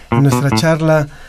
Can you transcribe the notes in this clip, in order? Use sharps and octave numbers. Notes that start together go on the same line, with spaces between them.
A#2
B2
A2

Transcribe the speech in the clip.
en nuestra charla